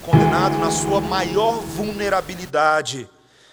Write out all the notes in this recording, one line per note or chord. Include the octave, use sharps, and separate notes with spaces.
D2 E3 G#3